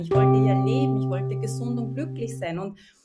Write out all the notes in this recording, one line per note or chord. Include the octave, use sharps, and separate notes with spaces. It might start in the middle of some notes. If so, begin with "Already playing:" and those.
C3 G4